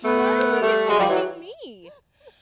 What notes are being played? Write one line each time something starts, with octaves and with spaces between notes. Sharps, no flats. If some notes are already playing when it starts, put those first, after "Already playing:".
A3 B3
G3 A3
F#3 G#3
F3 G3
E3 F#3